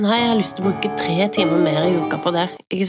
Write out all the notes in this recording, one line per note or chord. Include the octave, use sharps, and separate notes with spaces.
E2 C#3
D2 D3 G#4
D#4 F4 G#4 C#5 D#5
D3 G3 D#4 G4
G4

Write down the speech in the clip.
Nei, jeg har lyst til å bruke tre timer mer i uka på det, ikke